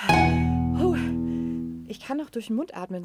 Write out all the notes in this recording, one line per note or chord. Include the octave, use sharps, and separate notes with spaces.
E1 B1 E2 E3 F#5 G#5